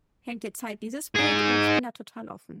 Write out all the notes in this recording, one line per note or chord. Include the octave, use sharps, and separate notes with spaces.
D#4 G#4